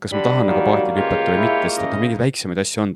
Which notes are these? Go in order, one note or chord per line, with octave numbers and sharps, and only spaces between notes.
D3 G3 B5
D#3 F#3 A#3
C#2 G#3 F4 G4 C#5
E4
C#3 D#5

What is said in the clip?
kas ma tahan nagu paadile hüpata või mitte, sest et noh, mingeid väiksemaid asju on